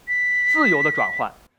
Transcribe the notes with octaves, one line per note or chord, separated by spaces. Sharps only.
B6